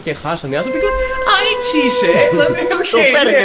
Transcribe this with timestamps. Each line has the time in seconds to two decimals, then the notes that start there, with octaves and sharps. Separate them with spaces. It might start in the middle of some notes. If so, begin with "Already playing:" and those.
0.55 C5
1.39 B4